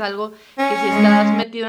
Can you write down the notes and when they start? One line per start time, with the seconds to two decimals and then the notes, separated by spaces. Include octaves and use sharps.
0.59 C#4
0.90 G#3